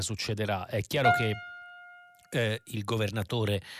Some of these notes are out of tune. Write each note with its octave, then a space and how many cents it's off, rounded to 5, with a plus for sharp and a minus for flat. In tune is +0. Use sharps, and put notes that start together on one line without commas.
F5 +25